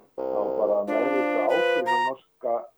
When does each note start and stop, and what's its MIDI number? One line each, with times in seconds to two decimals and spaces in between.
0.18 0.78 36
0.88 2.07 53
0.88 1.48 62
1.49 1.80 71
1.86 2.07 82